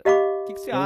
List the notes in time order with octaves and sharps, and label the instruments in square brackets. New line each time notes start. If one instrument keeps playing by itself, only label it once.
[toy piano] G4 D#5 F5 B5 D6